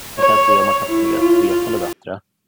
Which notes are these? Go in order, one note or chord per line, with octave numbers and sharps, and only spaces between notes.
C#5
E4
F4